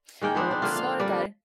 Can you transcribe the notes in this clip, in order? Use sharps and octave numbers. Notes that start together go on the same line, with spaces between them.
D#3 G#3 A#3 G5
F3 B3 C4 D4
D4
D3 A#3 F4
F5
G3 D5